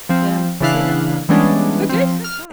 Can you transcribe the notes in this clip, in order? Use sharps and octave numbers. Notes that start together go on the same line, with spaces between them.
F3 C4
C#3 E3 D4 E4 F5 F#6
E3 G3 G#3 B3 C#4 D4
F3 C4
F6